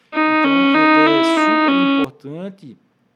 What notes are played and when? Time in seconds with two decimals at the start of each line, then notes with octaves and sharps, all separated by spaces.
0.13 D#4
0.44 C#4
0.74 D#4
1.06 E4
1.36 D#4
1.68 C#4